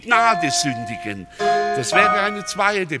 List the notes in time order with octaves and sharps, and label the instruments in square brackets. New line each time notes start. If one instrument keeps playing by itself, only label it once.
[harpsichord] F4
G#3 F4 G#4
[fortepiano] D#5 F#5 D#6 [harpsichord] C#6